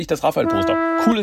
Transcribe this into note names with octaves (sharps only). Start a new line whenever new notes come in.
E4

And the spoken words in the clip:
ich das Raphael-Poster. Coole